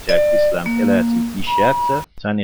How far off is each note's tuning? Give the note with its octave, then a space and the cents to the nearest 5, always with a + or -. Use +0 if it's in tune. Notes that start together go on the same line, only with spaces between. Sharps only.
D5 +25
A#3 +5
B5 -45